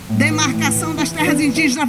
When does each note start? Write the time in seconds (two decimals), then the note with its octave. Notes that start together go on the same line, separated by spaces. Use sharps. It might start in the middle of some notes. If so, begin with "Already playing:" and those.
0.09 A2
0.31 E3
0.53 A2
0.75 E3
0.97 E3 E4
1.19 E3
1.26 D4
1.42 E3
1.56 E4